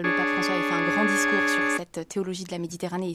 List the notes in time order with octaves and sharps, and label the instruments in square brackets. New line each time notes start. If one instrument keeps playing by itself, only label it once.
[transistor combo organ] D4 G#4 C#5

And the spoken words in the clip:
Le pape François avait fait un grand discours sur cette théologie de la Méditerranée et